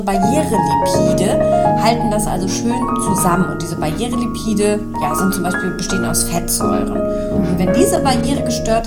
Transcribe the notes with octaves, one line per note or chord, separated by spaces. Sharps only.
F5
F2 C#3 F3 G#5
A#5
G#5
A#5
C#5
C#2 C#3 A#3 D#4 D#5
D#5
D#5
F5
G#2 D#3 A#3 G#5
G#5
A#2 A#3 C#4
A#5
C#6
D#6
G#1 G#2 D#3 A#3 A#5
D#6
F6
D#6
D#2 D#3 C#4
C#6
A#2 G#3 D#4
A#5
C#6
D#6
A#2 G#3 C#4 F6
F6
G#6
A#1 A#2 A#3 F6
A#1 G#2 G#3 C#4 D#6
D#5
D#2 C#3 F3
C#5
F2 D#3 A#3
D#5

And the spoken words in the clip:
Barrierelipide, halten das also schön zusammen. Und diese Barrierelipide ja, sind zum Beispiel bestehen aus Fettsäuren. Mhm. Und wenn diese Barriere gestört